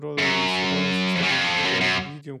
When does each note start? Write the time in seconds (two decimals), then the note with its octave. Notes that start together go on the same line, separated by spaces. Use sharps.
0.18 F#2
1.15 F2
1.23 F#2
1.31 F2
1.64 F#2
1.81 F#2